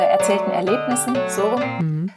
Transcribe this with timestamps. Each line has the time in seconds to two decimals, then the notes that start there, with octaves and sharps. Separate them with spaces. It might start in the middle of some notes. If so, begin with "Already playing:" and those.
Already playing: D5
0.20 F#3 A3
0.67 D3 D#5
0.91 G4
1.08 G4
1.15 F#3 A3 F#4
1.38 D4
1.57 D4
1.61 A#2 C4